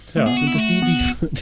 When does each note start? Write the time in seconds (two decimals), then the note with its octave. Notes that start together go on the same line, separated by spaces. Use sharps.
0.17 A3
0.26 B3 G#4
0.37 F#4
0.47 E4
0.55 A3 F#4
0.82 B3